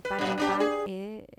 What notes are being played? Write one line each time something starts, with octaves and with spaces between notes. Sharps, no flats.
B4
G2 A#2
A#2 D4 G4
G#4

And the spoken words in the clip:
par en par, es